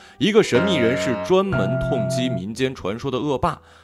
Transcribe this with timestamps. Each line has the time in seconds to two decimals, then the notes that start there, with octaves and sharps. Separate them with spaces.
0.55 F#2 C5 D#5 F6
1.53 C3 F3 E5 F6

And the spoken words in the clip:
一个神秘人士专门痛击民间传说的恶霸，